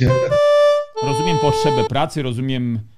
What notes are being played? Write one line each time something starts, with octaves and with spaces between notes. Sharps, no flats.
C5
D5
A4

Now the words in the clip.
Nie? Rozumiem potrzebę pracy, rozumiem